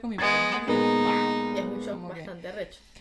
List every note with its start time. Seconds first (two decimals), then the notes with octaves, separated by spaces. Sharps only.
0.18 G#3 B3 G#6 A6
0.67 A#2 G#3 B3 D#4